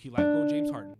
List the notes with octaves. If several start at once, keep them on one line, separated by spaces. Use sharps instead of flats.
D4